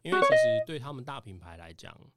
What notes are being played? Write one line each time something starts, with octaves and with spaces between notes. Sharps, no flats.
F#4
C#5
D#5